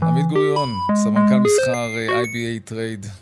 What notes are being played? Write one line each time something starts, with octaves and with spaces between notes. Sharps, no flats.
E3
G4
B5
G#3
G#3
G#4
C5
C7
F#4
C#7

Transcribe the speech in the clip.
עמית גוריון, סמנכ"ל מסחר אה, IBI טרייד,